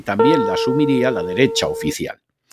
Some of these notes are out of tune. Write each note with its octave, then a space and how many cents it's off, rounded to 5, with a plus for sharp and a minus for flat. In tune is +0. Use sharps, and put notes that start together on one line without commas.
A#4 -45